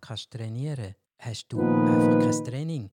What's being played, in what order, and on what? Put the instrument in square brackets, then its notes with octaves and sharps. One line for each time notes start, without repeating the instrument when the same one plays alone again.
[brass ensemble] A#2 D#3 F3 B3 D#4 B4